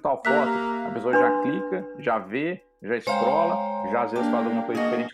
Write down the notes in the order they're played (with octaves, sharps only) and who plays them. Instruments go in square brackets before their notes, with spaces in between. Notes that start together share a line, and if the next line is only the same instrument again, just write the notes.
[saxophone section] A#3 [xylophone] G4 F#6 B6 [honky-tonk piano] E5 A#5
[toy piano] D4 B4 C6
[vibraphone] G#3 C#5 A#5 [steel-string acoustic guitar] C5 F5 G5
[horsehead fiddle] A#3 D4 [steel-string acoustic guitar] G4 [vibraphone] A5
[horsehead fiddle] A#3 D#5 [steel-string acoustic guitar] F#4 G#4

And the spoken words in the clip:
tal foto, a pessoa já clica, já vê, já scrolla, já às vezes faz alguma coisa diferente